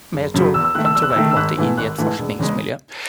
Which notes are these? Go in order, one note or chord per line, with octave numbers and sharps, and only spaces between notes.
F#1
F#2 C#3 F#3
E2 E6
E6
D#3 A3 F#6
E6
E2 E6
F#6
E6
D#3 A3
E6
G#1 F#6
G#2 E3 A3
G#1 F#6
G#2 E3 A3
E1
E2 C#3 G#3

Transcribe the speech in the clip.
med, på en troverdig måte inn i et forskningsmiljø.